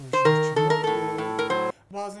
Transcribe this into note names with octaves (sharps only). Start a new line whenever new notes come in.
C5
D#3 A#4
D#3 A4
A#4
A2 A4
A2
A#4
F#3 C5